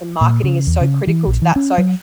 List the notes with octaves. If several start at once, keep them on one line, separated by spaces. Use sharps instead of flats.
A#2
C#3
E2
C#3
E3
A#1
E3
C#4
F#3